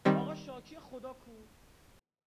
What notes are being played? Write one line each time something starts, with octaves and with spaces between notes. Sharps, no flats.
D#3 G3 C4